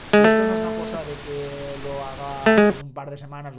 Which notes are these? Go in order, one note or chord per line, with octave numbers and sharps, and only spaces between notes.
G#3
A3
A3
G#3